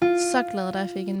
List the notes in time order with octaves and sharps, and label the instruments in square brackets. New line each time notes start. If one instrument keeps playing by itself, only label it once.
[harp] F4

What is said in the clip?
så glad, da jeg fik en